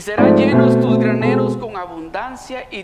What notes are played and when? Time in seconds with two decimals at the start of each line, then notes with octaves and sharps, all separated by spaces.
0.18 G#2 F3 A3 C4 D5
0.52 B2 A3 C4 C5
0.87 B2 A3 C4
1.20 B2 G#3 C4 A4